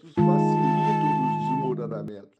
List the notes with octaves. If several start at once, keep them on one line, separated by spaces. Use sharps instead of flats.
D#3 G#3 F4 A5